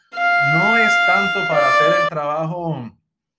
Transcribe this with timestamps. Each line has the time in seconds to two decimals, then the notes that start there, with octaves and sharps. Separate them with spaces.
0.15 F5
1.54 D5